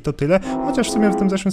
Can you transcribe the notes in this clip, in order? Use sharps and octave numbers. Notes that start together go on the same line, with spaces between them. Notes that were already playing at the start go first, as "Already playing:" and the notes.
F#2 D#3 E3 C4
F3 G#3 A#3 C4 E4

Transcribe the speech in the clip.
to tyle, chociaż w sumie w tym zeszłym